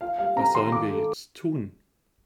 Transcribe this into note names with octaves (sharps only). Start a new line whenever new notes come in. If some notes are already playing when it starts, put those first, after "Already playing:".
F4 F5
G3 F5
C4 A#5
D#3 C6
D#3 D6
A3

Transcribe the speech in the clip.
was sollen wir jetzt tun?